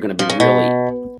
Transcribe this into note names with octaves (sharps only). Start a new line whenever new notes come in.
F3
C#3
B2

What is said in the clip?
going to be really,